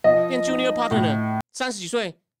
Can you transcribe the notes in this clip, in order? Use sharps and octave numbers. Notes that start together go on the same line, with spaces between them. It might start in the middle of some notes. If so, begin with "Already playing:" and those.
F3 D#5
D#4
A2